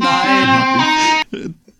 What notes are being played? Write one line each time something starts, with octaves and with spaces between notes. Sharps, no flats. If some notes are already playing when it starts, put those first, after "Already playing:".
Already playing: C4
D#4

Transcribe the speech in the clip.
Nein. Hab ich.